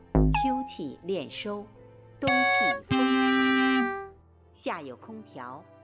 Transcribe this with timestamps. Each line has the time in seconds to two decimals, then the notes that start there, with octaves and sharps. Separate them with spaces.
0.15 G#1
0.34 G#5
2.28 C#5 F#5
2.91 C4 G4